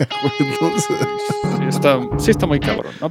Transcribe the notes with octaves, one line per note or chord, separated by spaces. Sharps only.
G#4
D3 F#3
G#1 C#2 D3
F#2 A3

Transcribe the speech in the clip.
güey. Entonces, Sí está, sí está muy cabrón, ¿no?